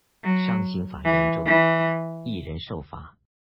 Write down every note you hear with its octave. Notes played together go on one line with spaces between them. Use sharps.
F#3
E3
E3